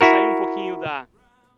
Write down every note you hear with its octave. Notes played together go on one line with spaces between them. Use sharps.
E4 F#4 A#4